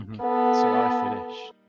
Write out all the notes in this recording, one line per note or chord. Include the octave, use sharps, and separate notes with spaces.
B3 A4